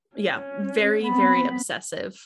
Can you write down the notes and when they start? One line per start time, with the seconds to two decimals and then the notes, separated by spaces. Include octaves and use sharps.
0.16 C#4
1.04 B3 C4 B5